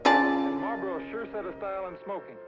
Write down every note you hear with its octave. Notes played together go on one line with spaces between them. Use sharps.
C#3 F4 D5 A5